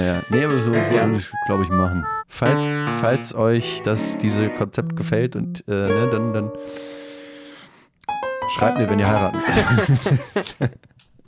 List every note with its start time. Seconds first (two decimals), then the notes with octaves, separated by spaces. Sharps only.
0.14 D5
0.32 A4 D5
0.50 C#4
0.73 D3 E3 F3
0.91 F#3 D5
1.33 G#5
1.51 F#4
1.70 D5
1.86 F5
2.02 A4
2.46 D3
2.87 A#2
3.57 A2 E3 F#4 G4
3.90 D3 F#3 A3 C4 C#4 D#4
4.24 A#3 B3 D4 D#4 F4 F#4
4.82 E3
5.37 F3
5.85 D4 A#4 C#5
8.09 G#5
8.23 C5
8.42 B5
8.61 B3
8.76 D#5
8.88 A3
9.04 C#2
9.16 G#5
9.34 E4
9.47 F2
9.67 F6